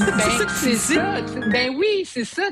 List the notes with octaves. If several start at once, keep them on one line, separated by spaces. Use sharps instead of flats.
C2 C3 F3 G6
F6
D#6
F6
G6
G#2 D#3 A#3 G6
G#6
A#6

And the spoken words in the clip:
ben, c'est ça Ben oui, c'est ça.